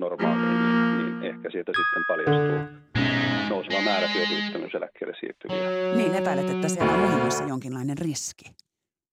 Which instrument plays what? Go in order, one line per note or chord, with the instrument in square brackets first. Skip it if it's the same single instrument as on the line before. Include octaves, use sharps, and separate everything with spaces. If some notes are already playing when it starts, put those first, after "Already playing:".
[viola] F3 A#3
[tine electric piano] D#6 G#6
[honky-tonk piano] D3
[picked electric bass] B2 C4 C#4 [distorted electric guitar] G#3 D#4
[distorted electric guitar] G#3
[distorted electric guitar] F#3 [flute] C#5
[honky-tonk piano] D2 [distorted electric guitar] A#2 A#4 [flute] C5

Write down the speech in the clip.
normaaliin, niin, niin ehkä sieltä sitten paljastuu nouseva määrä työkyvyttömyyseläkkeelle siirtyviä. Niin, epäilet, että siellä on muhimassa jonkinlainen riski.